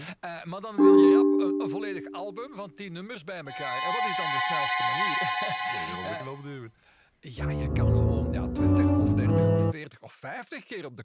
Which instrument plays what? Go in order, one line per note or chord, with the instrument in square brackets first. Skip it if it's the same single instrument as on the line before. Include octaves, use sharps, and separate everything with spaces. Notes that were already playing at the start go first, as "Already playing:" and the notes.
[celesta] D4 G4
[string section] F#5 G#5 C6 A6 B6 C7
[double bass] D2
A1 D#2
B1
F#2 D4
G#1
G#2 E3